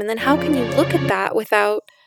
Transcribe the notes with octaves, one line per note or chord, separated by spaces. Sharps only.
F2 C#3 F3 D5
C#5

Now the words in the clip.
And then how can you look at that without